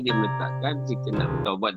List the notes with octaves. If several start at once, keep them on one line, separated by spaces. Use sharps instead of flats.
C3 D5 A#5 G#6
D#1 C#2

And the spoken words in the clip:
dia meletakkan kita nak bertaubat